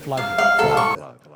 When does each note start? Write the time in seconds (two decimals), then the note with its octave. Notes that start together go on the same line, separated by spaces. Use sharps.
0.17 F5
0.38 F5
0.59 A4
0.77 C#6